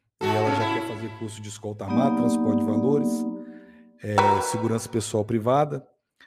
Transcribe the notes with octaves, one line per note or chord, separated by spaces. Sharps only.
G#3 F#4 A4
B2 C#4
E4
F#3 A#3 B3 D#4 G4 D5
F#4 A#4 B4